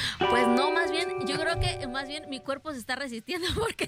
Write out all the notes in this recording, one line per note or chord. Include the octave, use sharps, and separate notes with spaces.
F#4 G4 D5 B5